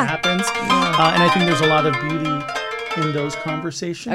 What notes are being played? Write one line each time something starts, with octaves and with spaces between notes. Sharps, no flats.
A#3
A#3 D6 F6
A#3
A#5 D6
A#3
C4 C6 D#6
D#4 D6 F6
C6 D#6
C4 A#5 D6
A4 A5 C6
D4 D#5 G5
D5 F5
D4 C5 D#5
A4 A#4 D5
C4
F4
C4
C4
C4
F5
A4 C5 D#5
A#3
A#4
D#4 A4
D#4 A#4
A3
D#4
C4